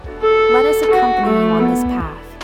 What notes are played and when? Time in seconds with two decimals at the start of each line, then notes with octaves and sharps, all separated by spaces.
0.22 A4
0.91 F#4
1.26 A3
1.60 B3